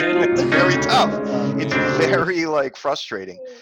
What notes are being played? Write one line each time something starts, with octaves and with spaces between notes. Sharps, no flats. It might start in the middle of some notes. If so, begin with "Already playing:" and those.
Already playing: D#4 F4
F#3
C2
C#3 C#4 D#4
D2
G#3
G#3
C#3
C#3
D2 C4 D4
C3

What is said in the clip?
Dale. it's very tough. Oh, It's very like frustrating.